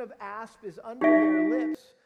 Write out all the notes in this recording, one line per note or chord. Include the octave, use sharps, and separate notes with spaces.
D#4 G4 E5 B6 D7